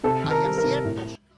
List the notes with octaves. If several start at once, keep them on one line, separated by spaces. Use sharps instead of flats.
C3 A4
D#3
A#4
G3
A#4
C3
A2